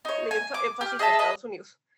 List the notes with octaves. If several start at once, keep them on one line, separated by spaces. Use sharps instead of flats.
D#4 C#5
G#5
D6
G4 F6
G#4 D#5 E5 A5
B4 D#5